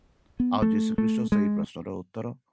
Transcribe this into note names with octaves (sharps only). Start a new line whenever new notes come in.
B3
A3
A3
G#3